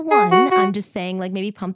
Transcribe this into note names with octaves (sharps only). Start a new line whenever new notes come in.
G#4
F#4
F#4